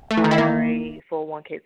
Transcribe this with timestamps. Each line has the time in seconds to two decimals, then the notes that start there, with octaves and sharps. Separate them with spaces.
0.11 A3
0.17 E3
0.24 D#3
0.31 E4
0.38 A#3